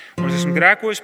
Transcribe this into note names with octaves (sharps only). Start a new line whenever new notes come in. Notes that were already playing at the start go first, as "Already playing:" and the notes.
F3